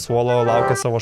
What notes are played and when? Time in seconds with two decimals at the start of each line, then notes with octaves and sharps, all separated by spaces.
0.08 A4
0.28 B4
0.36 A4
0.45 E2 C3 G3 C4 G4